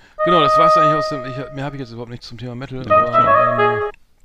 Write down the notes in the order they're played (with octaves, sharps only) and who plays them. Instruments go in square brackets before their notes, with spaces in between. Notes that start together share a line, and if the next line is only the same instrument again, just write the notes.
[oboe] D#5
D#5
E5
C#5
D#5
G#4